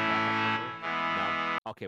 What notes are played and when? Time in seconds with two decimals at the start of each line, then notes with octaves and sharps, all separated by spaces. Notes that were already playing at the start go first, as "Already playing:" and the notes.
Already playing: A2 E3 A3 C#4 E4
0.81 E3 G#3 B3